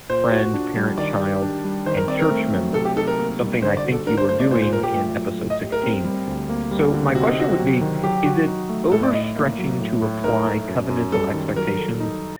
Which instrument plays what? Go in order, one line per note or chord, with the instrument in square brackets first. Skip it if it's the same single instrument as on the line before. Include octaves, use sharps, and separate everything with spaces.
[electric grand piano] A#2 [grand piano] C5
[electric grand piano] F#4
D4
G3
[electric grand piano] D#3 [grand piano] D5
[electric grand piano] G4
D4
G3
[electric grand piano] D#3 [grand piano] C5
[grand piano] A#4
[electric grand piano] C4 [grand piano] D5
[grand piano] A#4
[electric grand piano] A3
F#3
[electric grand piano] C3 [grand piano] A4
[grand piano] G4
[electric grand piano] D#4 [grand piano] A4
[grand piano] A#4
[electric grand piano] A#3
G3
[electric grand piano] D3 [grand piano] C5
[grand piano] D5
[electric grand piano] F#4
[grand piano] A4
[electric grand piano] D4 [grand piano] A#4
[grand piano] C5
[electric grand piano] A3 [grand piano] C5
[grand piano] D5
[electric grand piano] A#2 [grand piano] C5
[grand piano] C5
[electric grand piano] A#2 [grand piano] A#4
[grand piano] G4
[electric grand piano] A3
F#3
A2
[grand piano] D#5
[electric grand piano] G4
[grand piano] A#4
[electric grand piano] C4
G3
D2
A#3
G3
D3
[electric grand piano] C3 [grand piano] F#4
[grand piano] D#4
[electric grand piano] C4 [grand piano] F#4
[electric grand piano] F#3
D#3
[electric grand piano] F#3 [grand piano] G4
[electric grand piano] F#4
D#4
A3
[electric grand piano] A2 [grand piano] A4
[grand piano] D5
[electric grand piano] A2 [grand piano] D#5
[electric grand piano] A#3
F#3
A2
A2
[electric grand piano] D#4 [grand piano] A#4
[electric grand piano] A3
F#2
F#2
[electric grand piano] G3 [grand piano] A4
[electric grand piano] D#3
[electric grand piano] F#3 [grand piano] A#4
[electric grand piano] A4
D#4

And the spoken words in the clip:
friend, parent, child, and church member, something I think you were doing in episode 16. So, my question would be is it overstretching to apply covenantal expectations